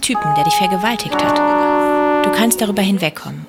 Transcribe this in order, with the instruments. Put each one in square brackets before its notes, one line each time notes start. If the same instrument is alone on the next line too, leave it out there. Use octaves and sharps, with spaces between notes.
[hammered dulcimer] G#4
[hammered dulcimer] F#3 F#4 A#5 [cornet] D4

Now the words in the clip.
Typen, der dich vergewaltigt hat. Du kannst darüber hinwegkommen